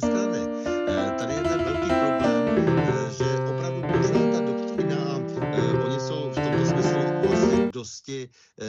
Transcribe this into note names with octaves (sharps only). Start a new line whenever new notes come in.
A#3 D4
D4 F4
D4
C4 E4
E4
F4
E4
F4
E4
F4
E4
F4
C4 E4
C4
A#3 D4
A3
E3 G3
C3 E3
D3
C3
C3
D3
F3
C3 E3
E3 G3
G3 A#3
E3 G3
C3
D3
C3 E3
C3
D3
C3 E3
D3 F3
G3
D3 F3
G3
F3 A3
G3 A#3
G3 A#3